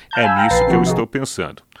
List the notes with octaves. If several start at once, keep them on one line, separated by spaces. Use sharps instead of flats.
F5 A5 G6
G#5 B5 E6
F5 G5 A5 A#5
A#1 B4 A6 C7
C3 D#3 F3 F#4
D#4 F#4 G#4